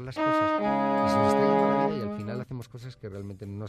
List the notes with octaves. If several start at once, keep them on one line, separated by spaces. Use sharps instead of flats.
D#4
C#3 G#3 G#4